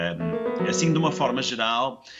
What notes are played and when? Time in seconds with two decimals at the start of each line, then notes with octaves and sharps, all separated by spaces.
0.20 A3
0.32 A#3
0.46 B3
0.59 F#3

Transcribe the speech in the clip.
um, eh, assim de uma forma geral,